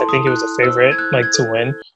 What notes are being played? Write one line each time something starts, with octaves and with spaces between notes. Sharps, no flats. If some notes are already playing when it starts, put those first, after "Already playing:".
Already playing: E4 A4 A5 C6
D#6
E4 F#6
C5 E6
G#6
E4 F#6
G#6
A4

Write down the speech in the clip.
I think he was a favorite, like to win.